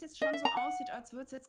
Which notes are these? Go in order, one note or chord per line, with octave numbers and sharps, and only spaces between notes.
D#5
E5
A#5
F#5